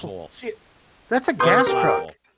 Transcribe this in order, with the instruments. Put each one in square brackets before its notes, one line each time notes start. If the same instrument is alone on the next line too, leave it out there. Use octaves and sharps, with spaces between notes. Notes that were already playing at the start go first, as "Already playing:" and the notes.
[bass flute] B4 [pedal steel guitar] C6 D#6 G6
[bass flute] G4 [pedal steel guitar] A#4 G5